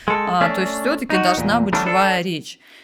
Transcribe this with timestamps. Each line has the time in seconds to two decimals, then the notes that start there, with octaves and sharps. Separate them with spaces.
0.08 G#3 A4
0.41 A3 C#4 D4
1.10 D#4 F#4
1.37 E2 A#2
1.73 E3 G3 A3 B3 C#4 D4
1.86 D4 A4